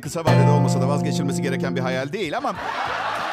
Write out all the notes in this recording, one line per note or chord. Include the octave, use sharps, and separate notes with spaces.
B2 F3 B3 D5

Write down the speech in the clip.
kısa vadede olmasa da vazgeçilmesi gereken bir hayal değil ama...